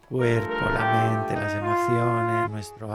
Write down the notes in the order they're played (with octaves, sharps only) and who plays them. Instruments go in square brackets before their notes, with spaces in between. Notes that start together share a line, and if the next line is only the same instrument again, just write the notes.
[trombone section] G2 F3 A3 A#4
A#4
G4
G4
D#4
F4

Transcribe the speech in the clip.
cuerpo, la mente, las emociones, nuestro